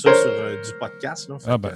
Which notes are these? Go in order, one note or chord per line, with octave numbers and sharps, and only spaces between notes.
A#4 C5 C#5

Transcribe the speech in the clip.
ça sur euh, du podcast. ah, ben,